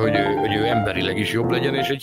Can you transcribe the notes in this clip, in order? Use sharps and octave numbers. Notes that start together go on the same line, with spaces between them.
D2 D3 F3 D5
F5
A5
G5
D2 D3 F3 G5
G5
F5
E5
E2 C3 F3 A3
E2 C3 F3 A3
F5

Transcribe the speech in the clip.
hogy ő, hogy ő emberileg is jobb legyen, és egy